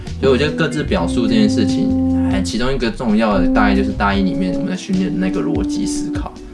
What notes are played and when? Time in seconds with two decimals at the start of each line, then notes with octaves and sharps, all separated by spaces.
0.20 B3
0.98 C4
3.34 C4
4.14 C#4
4.92 D4